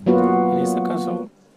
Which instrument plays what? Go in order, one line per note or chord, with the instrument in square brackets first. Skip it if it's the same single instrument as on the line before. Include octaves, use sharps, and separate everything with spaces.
[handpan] F#3 A#3 B3 F4 F#4